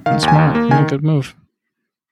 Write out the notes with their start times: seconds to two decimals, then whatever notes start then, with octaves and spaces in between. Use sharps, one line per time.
0.06 D#3 F5
0.22 D#2
0.28 G#5
0.39 D#2
0.55 A#3
0.71 D#3 G#5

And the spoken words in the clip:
That's smart. And a good move.